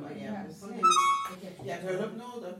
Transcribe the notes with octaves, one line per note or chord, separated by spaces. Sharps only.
E6
D#6
C#6